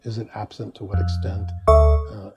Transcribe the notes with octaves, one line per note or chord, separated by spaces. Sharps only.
F2
D2 A4 E5 C#6